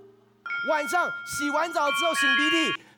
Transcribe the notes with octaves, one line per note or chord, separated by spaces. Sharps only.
F6 C#7
F6
C#6 D7 G7
G#6 A#6 D#7 F#7 G7
C7 D7 F7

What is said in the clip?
晚上洗完澡之后擤鼻涕